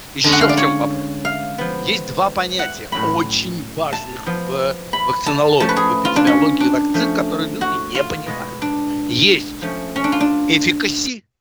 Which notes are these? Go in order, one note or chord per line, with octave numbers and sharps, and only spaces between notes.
D3 G#3 C#4 A5
F#5
F5
D5
C#5
F5
F3 B3
F#5
A2 F#3 C#4 B5
A5
F3 B3
B5
A5
F3 A3 C#4 A5
B4
G#4
F4
D4
C#4
D4
F3 A3 C#4
F#4
F4
B2 G#3 B3
D4
F3 A3 C#4
C#4
D4
F4
D4